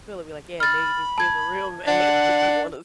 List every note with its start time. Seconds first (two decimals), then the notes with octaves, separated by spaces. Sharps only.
0.60 B5 F6 A6
1.18 A5 G#6
1.87 D4 F#5